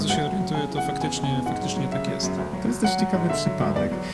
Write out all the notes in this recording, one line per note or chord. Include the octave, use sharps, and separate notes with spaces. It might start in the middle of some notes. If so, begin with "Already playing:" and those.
Already playing: F#2
D2 F#5
D2
F#3
C#3 G#5
E3
F#5
C#3
E2 G#5
B2
G#5
E2
G#2 F#5
F#3
F#3
C#3 E5
F#3
F#2
D2
F#3
F#3
F#3 F#5
F#3
G#2
D3 E5
F#3
D2
E2 D5
F#3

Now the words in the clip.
Z tego co się orientuję, to faktycznie, faktycznie tak jest. To jest dość ciekawy przypadek.